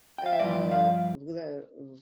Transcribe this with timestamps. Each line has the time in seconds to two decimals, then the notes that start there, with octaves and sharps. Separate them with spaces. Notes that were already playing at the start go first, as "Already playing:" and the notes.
0.18 G5
0.26 F5
0.33 E5
0.39 G2 F3 D5
0.71 F5